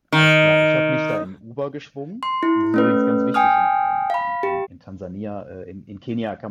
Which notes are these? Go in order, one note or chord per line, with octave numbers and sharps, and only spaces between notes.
D#3
C6
E4
A3 C#4 B4
G5 G#5 D#6 F6
F5 B5
G4